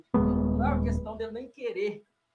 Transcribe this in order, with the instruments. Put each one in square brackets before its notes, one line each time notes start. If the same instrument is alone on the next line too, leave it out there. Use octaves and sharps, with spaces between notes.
[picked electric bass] D#1 D#2 G#3 B3